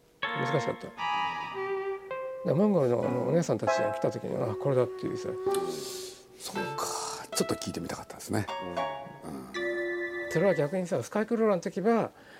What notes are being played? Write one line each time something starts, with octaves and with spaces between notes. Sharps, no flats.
A#3 F4 A4 C#5
G#5 A#5 B5 D6 D#6
G4
C5
B3 C#4 B4
C5 E5 G#5
F#4
G4
F4 A4 D5 A5
E5
C#5 A#5 D6
C#5 E5 F5 G#5 A#5 C#6
F4 D5 A6 B6